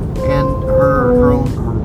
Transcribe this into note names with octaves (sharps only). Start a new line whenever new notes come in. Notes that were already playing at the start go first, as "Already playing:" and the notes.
C5
C5
B3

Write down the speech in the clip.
and her her own